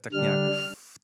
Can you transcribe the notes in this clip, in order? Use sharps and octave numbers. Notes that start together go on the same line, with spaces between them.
D3 G3 D4 F6